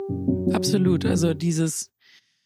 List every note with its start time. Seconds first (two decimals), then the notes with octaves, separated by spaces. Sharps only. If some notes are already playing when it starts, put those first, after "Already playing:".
Already playing: G4
0.08 F#1
0.28 F#2
0.47 F#3
0.66 C#3
0.85 F#1
1.04 F#2